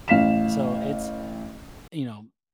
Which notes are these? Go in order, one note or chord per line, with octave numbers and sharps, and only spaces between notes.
A1 F5 B6 E7